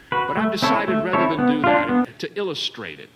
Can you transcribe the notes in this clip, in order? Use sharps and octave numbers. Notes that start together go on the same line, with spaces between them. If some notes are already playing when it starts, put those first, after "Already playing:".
F#4 B4
A3
C4 E4 A4 C#5
A3
C4 E4 A4 C#5
B3
D4 F4
B3